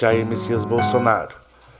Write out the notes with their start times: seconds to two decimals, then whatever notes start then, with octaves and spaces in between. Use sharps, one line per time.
0.10 G#2
0.33 F#3
0.56 G#2
0.78 G#2 F#5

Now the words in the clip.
Jair Messias Bolsonaro.